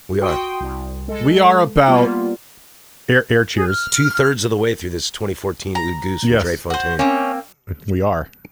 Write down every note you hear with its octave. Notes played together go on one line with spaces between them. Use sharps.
F#4 G5 C6 D#6
C2
G#3 A4
G3 A#3 B3 F4
G#4
F6
A#5
F#4 C5
A#3 C4 C#4